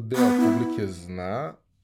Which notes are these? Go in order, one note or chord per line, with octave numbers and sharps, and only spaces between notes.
B3
E4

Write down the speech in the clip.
deo publike zna,